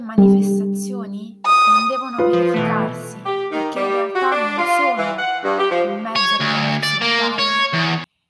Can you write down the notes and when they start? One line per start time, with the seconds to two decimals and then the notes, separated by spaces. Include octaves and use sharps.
0.18 G3
1.46 D#6
2.18 F4 B4
2.33 F3
2.54 B2 E3 A3
3.26 G4
3.52 D#3
3.76 G3
4.15 F#4
4.31 D4
4.58 F4
4.98 E3
5.19 F#5
5.44 G2
5.59 G4
5.71 F3
6.16 C#5
6.40 D2
6.83 D5
7.02 A#3
7.39 C#5
7.74 E2